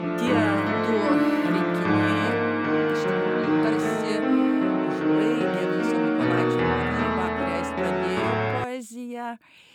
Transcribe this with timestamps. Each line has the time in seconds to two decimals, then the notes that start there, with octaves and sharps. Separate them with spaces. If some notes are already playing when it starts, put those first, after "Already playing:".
Already playing: F3 A3 D4
0.27 G#2
0.67 A3
1.06 D4
1.45 F3
1.85 G#2
2.25 A#3
2.64 D#3
3.04 F#3
3.44 D#3
3.83 A3
4.22 C4
4.61 F#3
5.01 D#3
5.41 F#3
5.80 A#3
6.21 B2
6.59 E2
6.99 A3
7.38 C#4
7.77 F#3
8.17 A2